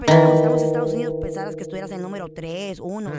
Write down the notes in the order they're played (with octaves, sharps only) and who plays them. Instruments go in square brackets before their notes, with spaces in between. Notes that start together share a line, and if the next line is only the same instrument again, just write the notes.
[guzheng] D#3 E3